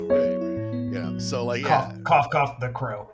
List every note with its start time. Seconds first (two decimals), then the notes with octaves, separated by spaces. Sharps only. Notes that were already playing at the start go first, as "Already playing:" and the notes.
Already playing: F#3 E4 G#4
0.10 B3 C#5
0.25 F#3
0.41 E4
0.57 A2
0.73 B3
0.88 A2
1.04 F#3
1.19 A2